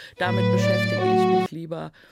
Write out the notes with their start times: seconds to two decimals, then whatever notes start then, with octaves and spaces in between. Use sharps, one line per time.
0.21 A2 F#3 B4
0.62 D5
1.01 A2 F#3 F#4